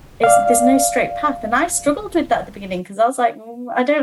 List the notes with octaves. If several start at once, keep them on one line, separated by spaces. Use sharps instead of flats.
D5 F5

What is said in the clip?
It's, there's no straight path. And i struggled with that at the beginning because i was like mm, i don't